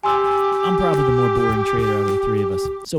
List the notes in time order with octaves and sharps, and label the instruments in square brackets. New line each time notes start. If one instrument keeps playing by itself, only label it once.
[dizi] G4 [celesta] G#5 C6 E6